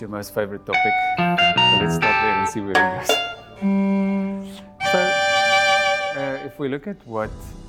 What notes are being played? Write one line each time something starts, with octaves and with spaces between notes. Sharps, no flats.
F#5
F3
F2 F5
B1 A#5
E2
G4 A4
F#3
F5
G3
D5 G5